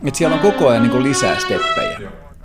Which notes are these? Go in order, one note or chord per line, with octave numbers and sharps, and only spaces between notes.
C4 D4
C#4
F#4
E5